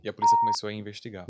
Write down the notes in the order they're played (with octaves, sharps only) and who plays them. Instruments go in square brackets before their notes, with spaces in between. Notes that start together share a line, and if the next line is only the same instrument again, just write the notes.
[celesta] A#5